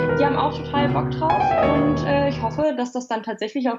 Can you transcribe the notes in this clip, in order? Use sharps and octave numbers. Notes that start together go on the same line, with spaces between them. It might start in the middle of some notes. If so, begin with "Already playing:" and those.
Already playing: E1 E2 D#3 B4
A#4
C#2 B2
G#5
G5
E5
D#5
E1 D#2 D#3 C#5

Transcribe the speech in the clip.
die haben auch total Bock drauf und äh, ich hoffe, dass das dann tatsächlich auch